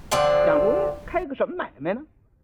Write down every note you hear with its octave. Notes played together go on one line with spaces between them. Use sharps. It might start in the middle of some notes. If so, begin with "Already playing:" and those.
D3 F3 C4 F#5